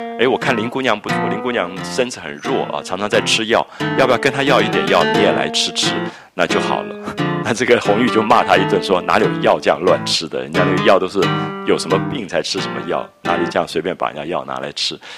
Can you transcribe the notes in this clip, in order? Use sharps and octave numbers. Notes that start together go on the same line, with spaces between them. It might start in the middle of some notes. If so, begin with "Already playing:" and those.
Already playing: A#3
F3
A#2
A#2 F3 B3
F2 D3 F3
A2 E3 A#3
E2 C3 F3
G2 D#3 A3
A2 E3
F#3
G3
G#3
A3
A2 E3 A#3
A2 F3
A2 F3 G#3
F2 D3 F3
F2 D3 G3
G3
A3
G2 D#3 A3
G2 E3
A2 E3
F#2 D3 G#3
G#3
G#2 D#3 G3
G2 D#3
A#2 F3 G3
A2 F3 G3